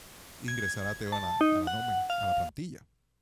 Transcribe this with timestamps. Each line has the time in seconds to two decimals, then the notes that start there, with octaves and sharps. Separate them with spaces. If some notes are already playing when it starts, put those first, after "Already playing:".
0.48 G#6
1.12 A5
1.41 D#4
1.67 F#5
2.10 F5